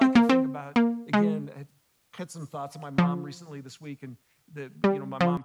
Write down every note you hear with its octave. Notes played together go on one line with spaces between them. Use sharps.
C4
A#3
C4
A#3
G#3
F3
G3
F3